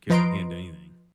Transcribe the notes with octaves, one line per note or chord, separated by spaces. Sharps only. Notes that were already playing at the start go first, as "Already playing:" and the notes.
F3 B4 D#5 A#5 C6 D7